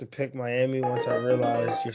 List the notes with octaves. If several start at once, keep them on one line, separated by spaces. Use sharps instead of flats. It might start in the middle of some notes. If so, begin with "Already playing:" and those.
G#5
A#4
D#5
D#4
C#4
E3
G5